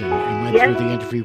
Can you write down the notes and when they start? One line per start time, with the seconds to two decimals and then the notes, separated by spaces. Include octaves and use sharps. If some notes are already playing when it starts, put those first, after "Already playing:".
Already playing: E4 F#4
0.11 G#4
0.55 F#4
0.75 E4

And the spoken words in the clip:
and, and went yes. through the interview